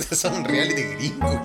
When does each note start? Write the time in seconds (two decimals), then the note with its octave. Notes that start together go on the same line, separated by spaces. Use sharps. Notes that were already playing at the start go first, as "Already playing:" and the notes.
0.24 A#3 D#5 G#5
0.48 D3 G#3 D4 B6
1.21 E2 A#3 C#5 G#5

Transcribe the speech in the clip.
Son reality gringos.